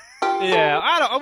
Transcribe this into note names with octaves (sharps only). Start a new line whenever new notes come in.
F4 G4
G4 A4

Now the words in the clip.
Yeah, I don't.